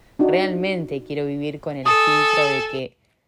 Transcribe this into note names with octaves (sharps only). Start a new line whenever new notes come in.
D4 D#4 F#4
A4 G#5 D#6